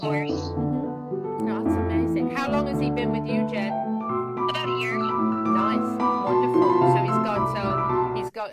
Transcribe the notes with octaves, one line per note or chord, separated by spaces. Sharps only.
D3 A4
F2 B4
D3
B3 B4
G3
A4
A2
F2
E3
B3
D2
D3
A3
A3 B4
A3
E5 G5
A3
D6
B2 C6 E6
B2 B5 D6
B2 C6 E6
A3 D6
E6
B5 D6
A2
E6
A2 D6
C6 E6
B3
B3 B5 D6
B2 A5 C6
F3 C6
B5
A5 C6
C3 F5 A5
A3 C6 E6
C2 B5 D6
C2 D6
E6
B5 D6
B2 A5 C6
A5